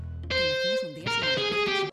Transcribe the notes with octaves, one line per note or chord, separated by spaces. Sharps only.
C5
A#4
C5
G#4
G#4
G4